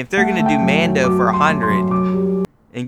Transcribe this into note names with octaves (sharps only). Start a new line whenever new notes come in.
A3 F#5
A3
G5
F#2
F#2
F#3 D6
F#3
C6
A3
C6
F#2
F#2 D6
G3